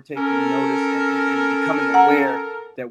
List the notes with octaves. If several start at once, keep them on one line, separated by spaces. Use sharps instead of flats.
C#4 A4 A#4
F#5 A#5